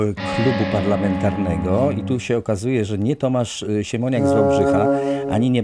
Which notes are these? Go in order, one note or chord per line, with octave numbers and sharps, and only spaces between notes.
G2 C#4
C#3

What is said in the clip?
y, klubu parlamentarnego i tu się okazuje, że nie Tomasz y, Siemoniak z Wałbrzycha, ani nie